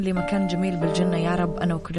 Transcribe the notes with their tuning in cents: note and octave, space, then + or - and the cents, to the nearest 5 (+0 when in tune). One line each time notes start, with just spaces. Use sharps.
D4 -15 F5 +0
G3 +0 A4 +5 D#5 +0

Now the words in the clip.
لي مكان جميل بالجنة يا رب أنا وكل